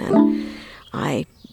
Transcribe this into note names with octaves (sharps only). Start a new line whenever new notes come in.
A3 D4 E4 G4